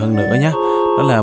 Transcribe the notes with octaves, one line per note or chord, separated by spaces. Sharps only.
G3 D5 F#5 A6
F4 G#4 C5 A5 A#5 C#6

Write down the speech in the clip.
hơn nữa nhé. Đó là